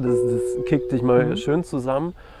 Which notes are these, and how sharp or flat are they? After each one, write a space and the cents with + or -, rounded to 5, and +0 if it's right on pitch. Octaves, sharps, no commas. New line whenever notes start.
F#4 -5 B4 -10